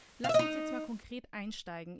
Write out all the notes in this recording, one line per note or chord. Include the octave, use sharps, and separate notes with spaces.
F5
E5
D#5
D#4